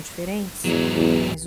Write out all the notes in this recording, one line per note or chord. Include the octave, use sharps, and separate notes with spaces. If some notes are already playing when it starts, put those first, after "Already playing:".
E2 G#2 F#3
E2